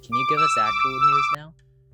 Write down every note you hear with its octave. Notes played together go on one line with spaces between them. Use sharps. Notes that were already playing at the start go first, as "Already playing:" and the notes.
D6
E6
D6
E6
D6